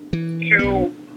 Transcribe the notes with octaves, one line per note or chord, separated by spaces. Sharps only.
E3
B1 B3